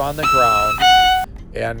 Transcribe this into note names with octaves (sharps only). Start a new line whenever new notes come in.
E6
F#5